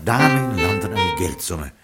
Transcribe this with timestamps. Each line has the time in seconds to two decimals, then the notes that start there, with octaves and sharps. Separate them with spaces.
0.19 C4 G4
0.57 A4
0.96 A#4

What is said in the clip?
Dame in London eine Geldsumme.